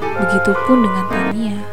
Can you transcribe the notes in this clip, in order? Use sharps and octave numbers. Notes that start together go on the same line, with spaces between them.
G4 A4 G#5
C5 F5
B4 C6 D6
A3 A#3 C4 D#4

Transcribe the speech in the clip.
Begitupun dengan Tania.